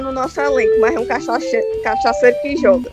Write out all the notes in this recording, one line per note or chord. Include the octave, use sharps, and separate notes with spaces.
E6
A4
A4
G4
E4
C5
A4
G5
D5
B3